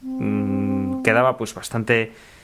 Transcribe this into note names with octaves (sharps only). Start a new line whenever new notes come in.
C4